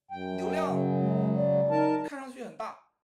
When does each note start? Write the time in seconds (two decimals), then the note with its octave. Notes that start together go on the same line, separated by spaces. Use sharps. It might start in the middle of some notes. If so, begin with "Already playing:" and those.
0.11 F#2 G5
0.68 C#3 F#3
1.00 G#3
1.36 D5
1.70 D#4 A#4 A5